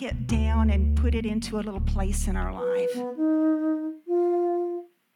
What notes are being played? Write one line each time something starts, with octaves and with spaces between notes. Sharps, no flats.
B2
D2
F#1
D1
B4
B3
D#4
F4